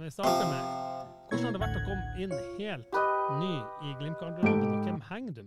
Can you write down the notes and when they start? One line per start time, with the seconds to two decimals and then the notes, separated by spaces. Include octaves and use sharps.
0.24 C3 F3
1.31 B2 A#3 B3 E4 C#5 G#6
1.59 A1 D2 A2 F#5 G#6
2.31 F4 C#5
2.92 G4 B4 D#5
4.43 G#2 G4 A4 D7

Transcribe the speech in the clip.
vi starter med hvordan har det vært å komme inn helt ny i Glimt-garderoben, og hvem henger du